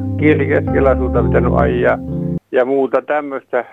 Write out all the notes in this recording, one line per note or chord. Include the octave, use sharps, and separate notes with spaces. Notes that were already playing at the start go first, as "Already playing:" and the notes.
Already playing: G2 C4
D#3
D2 C4
C3 F3
D#2
D3 F3